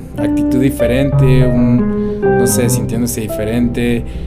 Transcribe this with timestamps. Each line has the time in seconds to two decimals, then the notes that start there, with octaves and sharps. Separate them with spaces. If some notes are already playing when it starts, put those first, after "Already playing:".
0.18 D4
0.80 D5
1.12 C#3
1.41 D#5
1.57 B2
1.78 G#3
2.23 G4
2.49 G#2
2.64 B2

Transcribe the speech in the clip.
actitud diferente, un, no sé, sintiéndose diferente,